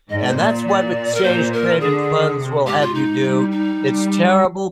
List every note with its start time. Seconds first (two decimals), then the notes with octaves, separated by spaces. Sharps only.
0.09 G#2 D#5
0.18 D5
0.28 C5
0.37 A#2 D5
0.67 D5
1.14 A#4
1.23 A#2 C5
1.53 A#4
1.80 D3 G#4
2.38 C3
2.66 G#2 G4
2.81 F4
2.94 D#4
3.23 G3
3.51 D#4
3.80 G3